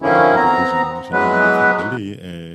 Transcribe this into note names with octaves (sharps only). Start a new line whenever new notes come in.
D3 D#3 F3 A#3 C#4 E4
B3 C4 A#5
E3 F#3 G#3 B3 B4